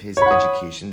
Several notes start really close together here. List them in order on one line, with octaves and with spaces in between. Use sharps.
C#5 B5 F#5 D#6